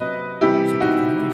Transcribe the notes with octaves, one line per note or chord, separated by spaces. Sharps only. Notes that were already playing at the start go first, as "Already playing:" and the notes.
Already playing: C3 F#3 B4 D#5
C3 E3 G3 E4 G4
D#4 F#4